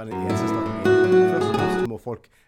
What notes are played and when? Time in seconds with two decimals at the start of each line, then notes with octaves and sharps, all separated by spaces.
0.11 F#2
0.29 A2 E4
0.48 E3
0.66 A2
0.84 A2 F#4
1.04 F#3
1.12 F#4
1.21 A2
1.40 A2 G#4
1.54 G#4
1.58 F#3 F#4